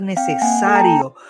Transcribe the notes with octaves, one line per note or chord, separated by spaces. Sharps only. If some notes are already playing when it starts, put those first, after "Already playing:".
C4 F5 G5
A#3 F#5 G#5
A4
A#5
G5 A5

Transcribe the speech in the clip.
necesario